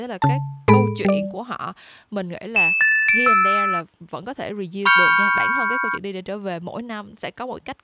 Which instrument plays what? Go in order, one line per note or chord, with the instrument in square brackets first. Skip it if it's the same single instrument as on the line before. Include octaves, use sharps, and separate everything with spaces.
[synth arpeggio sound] C#3 A5
A2 G#3 G#4 A4 B5 D7
G3 D5
[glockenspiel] E7
A6
D7
E6
B5 C#6 F6 G6 C#7